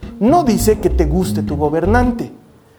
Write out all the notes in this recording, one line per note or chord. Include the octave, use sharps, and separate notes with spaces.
A#3
C#3
A#3
G#1
D1
B1
G#2
E2
D#4
F1
A#3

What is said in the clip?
No dice que te guste tu gobernante.